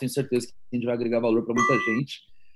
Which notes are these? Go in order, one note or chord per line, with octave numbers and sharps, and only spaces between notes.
F#4 C#6 D6 B6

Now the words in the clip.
Tenho certeza que a gente vai agregar valor para muita gente.